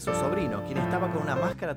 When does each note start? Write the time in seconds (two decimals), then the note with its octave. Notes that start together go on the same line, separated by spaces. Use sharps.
0.07 G2 F3 A4 D5
0.75 A2 F3
1.36 C5